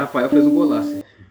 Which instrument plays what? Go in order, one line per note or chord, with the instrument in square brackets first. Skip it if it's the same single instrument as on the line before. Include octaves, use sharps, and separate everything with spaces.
[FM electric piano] D4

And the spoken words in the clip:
Rafael fez um golaço.